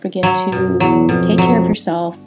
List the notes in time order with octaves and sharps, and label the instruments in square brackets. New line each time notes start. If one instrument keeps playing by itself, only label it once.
[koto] F#3
[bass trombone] F#2 [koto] B2
[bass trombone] E2 [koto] F#3
[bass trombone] F2 [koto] B2
[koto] F#3